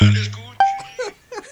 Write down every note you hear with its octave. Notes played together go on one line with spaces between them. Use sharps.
G#2
G5